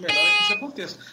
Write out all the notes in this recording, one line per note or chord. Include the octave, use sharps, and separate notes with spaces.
G#4